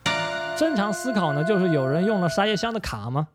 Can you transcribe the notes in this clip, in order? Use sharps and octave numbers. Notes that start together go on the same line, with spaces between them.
F4 D5 E5 F5 A#5 F#6